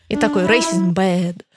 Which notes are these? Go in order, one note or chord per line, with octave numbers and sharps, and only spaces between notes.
D4
E4